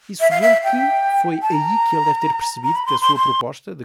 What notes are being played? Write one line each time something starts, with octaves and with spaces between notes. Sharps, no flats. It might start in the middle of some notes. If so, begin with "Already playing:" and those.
E5
F5
E5
G5
A5
A#5
A#5
B5
C6
C6
C6